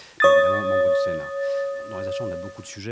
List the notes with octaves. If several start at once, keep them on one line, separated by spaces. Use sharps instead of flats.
C#5 D#6 A6